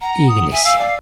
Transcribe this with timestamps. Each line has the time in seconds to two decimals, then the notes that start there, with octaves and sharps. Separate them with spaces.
0.01 F#5 A#5
0.28 D#6
0.52 E5 G#5
0.64 F5 E6
0.79 D5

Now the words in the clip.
Iglesia,